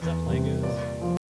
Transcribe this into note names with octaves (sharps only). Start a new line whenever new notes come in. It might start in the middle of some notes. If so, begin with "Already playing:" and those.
Already playing: E2
C3 G3
A#2 D5
F3